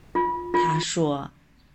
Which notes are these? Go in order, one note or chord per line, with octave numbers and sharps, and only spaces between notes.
F4
F4